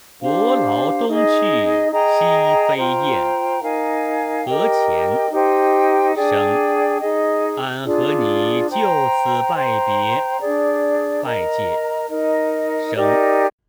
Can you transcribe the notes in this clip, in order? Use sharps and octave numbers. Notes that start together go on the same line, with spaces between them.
D4 G4 C5 F5
D#4 G#4 D#5
G#4 D#5 G5 A#5
F4 C5 G5 A#5
D#4 A#4 F5 G#5
G4 A#4 D#5 G5
D#4 G4 C5 G5
D4 G#4 D5 G5
D#4 G#4 D#5
D4 F4 G#4 D5
C5 G5 A#5
C5 G5 A#5
D4 G#4 D5
A#4 D#5 A#5
D#4 A#4 D#5
D#4 G4 A#4 D5